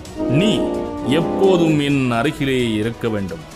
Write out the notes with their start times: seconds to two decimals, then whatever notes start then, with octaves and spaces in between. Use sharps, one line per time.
0.16 A#1 A#2 G#3 C4 D#4
0.59 D4
1.03 G2 F3 G#3 C4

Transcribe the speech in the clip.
நீ எப்போதும் என் அருகிலே இருக்க வேண்டும்.